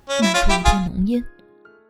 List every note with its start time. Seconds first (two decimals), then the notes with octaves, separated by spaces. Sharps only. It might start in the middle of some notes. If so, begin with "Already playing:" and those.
0.09 C#4
0.22 E4
0.34 C#4 F4
0.49 E4 G4
0.65 F4 G#4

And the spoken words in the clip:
漫出一片浓荫。